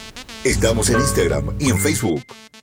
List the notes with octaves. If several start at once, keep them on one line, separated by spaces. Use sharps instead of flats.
A#1 G2
A4 C#5 C#6
G2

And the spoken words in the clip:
Estamos en Instagram y en Facebook,